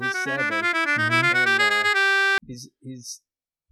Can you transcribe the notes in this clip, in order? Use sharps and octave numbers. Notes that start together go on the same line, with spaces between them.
G4
F#4
C#4
D4
E4
F4
E4
D4
D#4
E4
F4
F#4
G4
G#4
G#4
G#4
G4